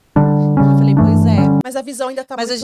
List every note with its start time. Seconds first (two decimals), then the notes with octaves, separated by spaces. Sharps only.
0.16 D3 G3 D4
0.57 C#3 G3 C#4
0.97 G2 E3 A3 D4
1.37 D3 G3 C#4